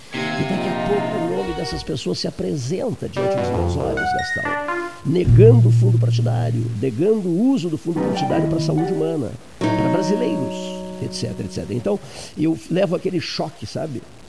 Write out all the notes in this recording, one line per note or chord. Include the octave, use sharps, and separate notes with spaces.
D#2 C3 F5 G#6
A#1 D#4 F4
F#4 A#4
G3
B2
F2
C2
F#5
A#6
D4
F4
A#2 C#3
F#3 G3 A3 B3 C#4 D#4
D5 G5
D#2 F3 E4 D#5 B5
G4 D5 F#5
F#3 D#4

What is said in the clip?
E daqui a pouco o nome dessas pessoas se apresenta diante dos meus olhos, Gastão, negando o fundo partidário, negando o uso do fundo partidário para a saúde humana, para brasileiros, etc, etc. Então, eu levo aquele choque, sabe?